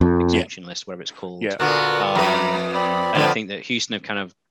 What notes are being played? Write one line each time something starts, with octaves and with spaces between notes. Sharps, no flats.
F2
A#2 D3 B3 F#4 A#4 F#6
F2 B4 A#5 B5
C4 D5 B5
D3 F3 B4